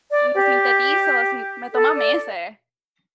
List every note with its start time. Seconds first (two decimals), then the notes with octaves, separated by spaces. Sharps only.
0.11 D5
0.35 G4
1.73 A4
1.96 D5